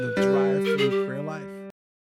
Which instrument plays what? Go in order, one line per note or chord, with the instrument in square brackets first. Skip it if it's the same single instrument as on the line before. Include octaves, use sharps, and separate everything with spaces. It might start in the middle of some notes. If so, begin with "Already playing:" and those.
Already playing: [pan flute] B4
[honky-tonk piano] G3
[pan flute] A#4
G#4
G4